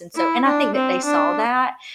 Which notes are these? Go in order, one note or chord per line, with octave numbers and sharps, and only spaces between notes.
E4
D4
C4
D4